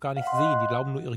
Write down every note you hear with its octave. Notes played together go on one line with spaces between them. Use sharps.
F5
F#5
C6
D#5
F#6